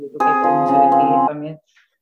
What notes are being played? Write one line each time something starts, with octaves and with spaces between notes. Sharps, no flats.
C4 G#4
F3
C#3
C4